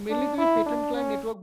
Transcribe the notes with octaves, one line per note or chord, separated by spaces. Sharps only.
D4
E4
D4
C#4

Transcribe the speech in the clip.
মেনলি তুমি পেটেন্ট ক্লায়েন্ট নেটওয়ার্ক